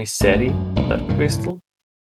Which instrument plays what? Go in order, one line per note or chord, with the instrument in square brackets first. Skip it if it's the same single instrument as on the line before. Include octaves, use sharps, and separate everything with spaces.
[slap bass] G1 D2 G2 G#3
F#2
E1 A#1
C2 G2 D#3
A2